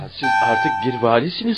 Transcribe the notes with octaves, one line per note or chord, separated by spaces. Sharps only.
G5 A5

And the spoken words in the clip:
Siz artık bir valisiniz